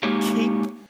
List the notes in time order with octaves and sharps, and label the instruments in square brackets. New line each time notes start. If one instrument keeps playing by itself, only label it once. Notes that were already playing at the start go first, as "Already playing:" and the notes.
[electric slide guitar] G#3 A#3 D#4 G4 C#5 F5